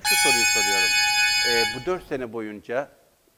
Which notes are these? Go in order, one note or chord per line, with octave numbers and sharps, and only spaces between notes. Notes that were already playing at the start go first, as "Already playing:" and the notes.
G#5 F#6 A6 C#7 D#7